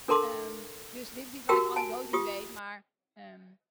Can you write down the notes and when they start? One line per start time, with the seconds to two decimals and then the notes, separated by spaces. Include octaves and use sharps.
0.08 D4 A4 A#4 A5 C6 D6
1.49 F#4 G4 A#4 G5 A5 E6
1.76 G#5 A5
2.13 F4 G4 D#6